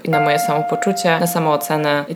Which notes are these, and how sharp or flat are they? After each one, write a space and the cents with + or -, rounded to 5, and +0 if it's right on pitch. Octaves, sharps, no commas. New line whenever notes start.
F5 +10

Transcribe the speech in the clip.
i na moje samopoczucie, na samoocenę i